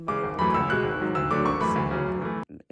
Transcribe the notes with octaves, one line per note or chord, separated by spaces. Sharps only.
C#3 G#3 D6
G#1
F#2 E3 A3 B5
C#2 E6
B2 G#3 F#6
G#1
G#2 F#3
D2 E6
D3 F#3 A3 D6
G#1 C#6
F#2 E3 A3 B5
D2
C#3 F#3
F#2
E3 A3